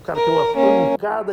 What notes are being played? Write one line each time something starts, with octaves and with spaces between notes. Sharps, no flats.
A#4
A#3 C#4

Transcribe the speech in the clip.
cara tem uma pancada